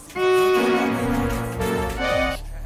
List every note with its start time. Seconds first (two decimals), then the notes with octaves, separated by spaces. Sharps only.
0.17 F#4 D#5
0.54 A#3 B3 C#4
0.91 A#2
1.57 F#2 A#3 A4
1.98 C4 D5 D#5 F#5